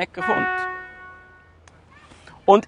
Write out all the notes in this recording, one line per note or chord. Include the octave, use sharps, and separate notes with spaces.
F#4